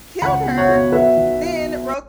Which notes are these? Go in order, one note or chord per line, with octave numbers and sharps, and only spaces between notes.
C#2 F#5 B5
B2
C#5 F#5
B2
F#3 B4 E5
B1